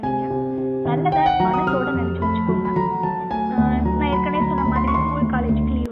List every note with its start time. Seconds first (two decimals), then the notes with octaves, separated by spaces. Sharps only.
0.03 C3 G#5
0.30 C3
0.58 C3
0.85 D#3
1.12 D#3 G5
1.26 F#5
1.40 F#3 A#5
1.53 D#6
1.67 C3 F6
1.94 F2
2.22 A3 B5
2.48 F#3
2.65 B5
2.76 F#3 A#5
3.03 F#3 A5
3.31 A3 G#5
3.58 D2
3.85 F#3 A#5
4.12 F#3 B5
4.35 B5
4.40 D2 A#5
4.58 B5
4.67 D2
4.76 C6
4.88 C#6
4.94 D#3 C6
5.22 D2
5.49 D2